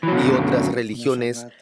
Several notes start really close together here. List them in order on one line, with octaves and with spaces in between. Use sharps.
E3 F#3 B2 D3 F#2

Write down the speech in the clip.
y otras religiones